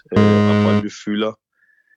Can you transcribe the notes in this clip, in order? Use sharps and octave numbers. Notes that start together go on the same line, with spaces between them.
G#2 G#3